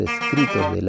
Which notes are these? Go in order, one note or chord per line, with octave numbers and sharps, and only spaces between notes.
A#3
A#3
A#3
G3
D3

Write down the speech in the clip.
escritos del